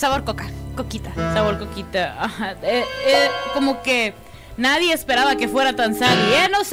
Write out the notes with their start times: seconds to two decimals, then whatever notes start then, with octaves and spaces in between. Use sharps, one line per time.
0.12 C#2 G#2
1.16 D#2 E3 A3 E4
2.67 C5 C#5 G6
3.12 B4 F5
5.10 D#4 G#4 G5
6.06 A#2 D#3 F3 G3 F#4 C#5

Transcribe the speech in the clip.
sabor coca. Coquita. Sabor coquita. Ajá. Eh, eh, como que nadie esperaba que fuera tan sad y enos